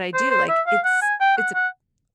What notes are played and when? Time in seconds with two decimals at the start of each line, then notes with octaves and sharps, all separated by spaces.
0.14 C5
0.31 C5
0.49 E5
0.67 F5
0.85 F#5
1.02 G#5
1.20 G5
1.37 F#5
1.55 F#5